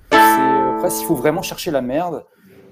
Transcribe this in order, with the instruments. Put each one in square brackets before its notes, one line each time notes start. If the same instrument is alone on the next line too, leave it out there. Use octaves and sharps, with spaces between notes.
[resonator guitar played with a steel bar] A3 E4 A4 D5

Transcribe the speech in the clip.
C'est après, s'il faut vraiment chercher la merde,